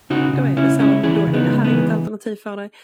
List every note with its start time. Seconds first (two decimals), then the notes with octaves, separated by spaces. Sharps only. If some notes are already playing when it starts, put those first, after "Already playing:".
0.10 C#3 D#4 F#4
0.33 C#3
0.56 C#3 C#4 E4
0.80 G#3 C#4 E4
1.03 E3 E4 G#4
1.27 C#3
1.34 B3 D#4
1.50 G#3
1.64 B3 D#4
1.73 E3